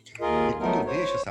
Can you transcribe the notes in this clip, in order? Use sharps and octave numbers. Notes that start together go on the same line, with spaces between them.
D#2 F4 G#4 A#4 D#5
F#3 A3 B3 D#4 A#4
C5 C#5